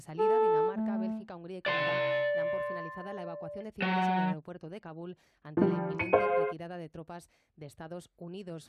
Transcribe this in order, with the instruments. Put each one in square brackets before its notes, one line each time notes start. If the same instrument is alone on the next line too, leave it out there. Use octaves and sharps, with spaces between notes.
[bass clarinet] A4
A3
[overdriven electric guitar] D5 C6
F#3
[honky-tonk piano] F3 G3
C#7 D#7
G#4 C5 F5